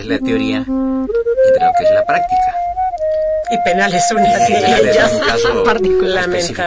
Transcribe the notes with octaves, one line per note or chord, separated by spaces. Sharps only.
C#4
C4
C4
G#4
A#4
A#4
C5
F#5
F5
D#5
F5
F#5
F5
F#5
F5
D#5
F5
F5
F5
F5
F5
F#5
C#5
D#5
G#4
A#4
F#4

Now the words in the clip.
es la teoría entre lo que es la práctica. Y penal es una Sí, de penal es ellas. un caso particularmente.